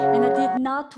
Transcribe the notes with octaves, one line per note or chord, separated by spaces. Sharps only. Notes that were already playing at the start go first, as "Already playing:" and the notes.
Already playing: C#3 F#3 F#4
G#4
F#4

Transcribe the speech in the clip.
and I did not